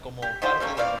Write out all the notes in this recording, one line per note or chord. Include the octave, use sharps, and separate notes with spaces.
G4
D#4 F4 G4 C5
G3 A3 A#3 C#4
E3 A#3 D5 F5